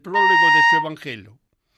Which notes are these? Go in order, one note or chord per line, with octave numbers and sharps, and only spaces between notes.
A#5